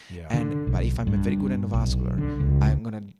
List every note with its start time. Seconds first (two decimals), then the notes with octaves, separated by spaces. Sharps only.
0.34 D3
0.67 B1
1.07 G2
1.73 B1
2.18 D3
2.40 C#2